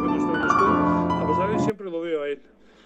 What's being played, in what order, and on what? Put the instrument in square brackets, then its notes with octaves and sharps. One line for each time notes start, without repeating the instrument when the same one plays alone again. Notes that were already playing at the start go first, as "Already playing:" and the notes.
Already playing: [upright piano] D2 D3 F#3 B3 D4 D6
A5
F#6
F6
D6
C#6
F2 F3 A3 D4 B5
B5
C#3 G#3 D4 F4